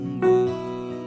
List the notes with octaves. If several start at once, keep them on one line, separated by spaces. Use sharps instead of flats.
F#4